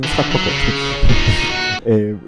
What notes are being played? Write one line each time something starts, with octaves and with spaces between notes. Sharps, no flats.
D3 E3
F#3
C#3
A#2 D#4
F#4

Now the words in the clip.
משחק מכות. אה,